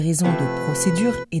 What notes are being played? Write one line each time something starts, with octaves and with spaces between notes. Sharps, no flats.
C3 F3 A3 B4